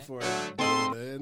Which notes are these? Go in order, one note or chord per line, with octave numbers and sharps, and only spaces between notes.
D3 F#3 A3
G#2 C4 A4 D#5 B5 C6